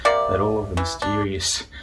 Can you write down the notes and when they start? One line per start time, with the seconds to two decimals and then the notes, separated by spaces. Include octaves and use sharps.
0.05 C3 A#3 D5
0.77 E3
1.02 D4